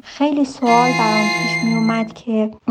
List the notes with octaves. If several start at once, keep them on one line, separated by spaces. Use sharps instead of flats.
E3 F4 G#5 C7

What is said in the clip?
خیلی سوال برام پیش می اومد که